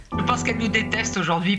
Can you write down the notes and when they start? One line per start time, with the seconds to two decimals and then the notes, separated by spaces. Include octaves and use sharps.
0.12 F#1 E2 E3 A5 D6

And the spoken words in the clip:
Je pense qu'elle nous déteste aujourd'hui.